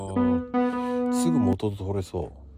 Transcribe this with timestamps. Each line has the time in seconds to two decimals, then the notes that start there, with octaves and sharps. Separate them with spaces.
0.16 B3
0.54 B3
0.73 B3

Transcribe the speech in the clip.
すぐ元取れそ